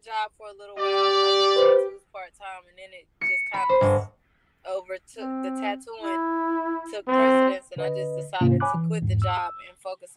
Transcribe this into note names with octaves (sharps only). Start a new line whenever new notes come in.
G4 D5
B4 C5
C#7
B5
C5
G1
C4
E4
C4
D3 B4 D#5
G#2 C3 D#3 A#3 C#4 F4
C#5 G#5 B5 D6 F#6
E3
E2 G#2
E6